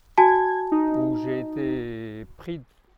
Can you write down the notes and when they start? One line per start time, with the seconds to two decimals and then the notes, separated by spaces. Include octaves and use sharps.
0.18 F#4 G#5 A5 G#6
0.72 D#4